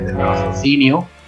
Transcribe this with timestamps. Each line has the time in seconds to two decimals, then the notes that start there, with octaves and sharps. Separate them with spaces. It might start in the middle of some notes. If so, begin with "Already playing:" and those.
Already playing: G#1 F#2 F#3
0.15 C#3 E3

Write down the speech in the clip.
del raciocinio,